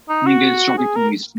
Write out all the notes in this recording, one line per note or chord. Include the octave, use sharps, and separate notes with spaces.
D#4
F#4
G#4
A#4